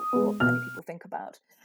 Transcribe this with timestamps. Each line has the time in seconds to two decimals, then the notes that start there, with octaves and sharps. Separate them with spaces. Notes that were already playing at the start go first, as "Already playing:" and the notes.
Already playing: D#6
0.13 G#3 B3
0.40 B2 F6